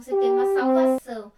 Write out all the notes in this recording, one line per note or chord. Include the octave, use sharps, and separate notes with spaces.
G4
C4